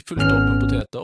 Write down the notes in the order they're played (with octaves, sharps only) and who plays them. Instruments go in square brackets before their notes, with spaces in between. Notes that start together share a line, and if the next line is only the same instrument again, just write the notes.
[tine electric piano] G#1 B3 C#4 F6